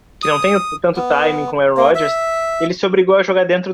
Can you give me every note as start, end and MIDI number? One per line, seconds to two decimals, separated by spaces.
0.23 0.76 87
0.96 1.50 59
1.77 1.91 58
1.95 2.66 76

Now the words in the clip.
que não tem tanto timing com o Aaron Rodgers, ele se obrigou a jogar dentro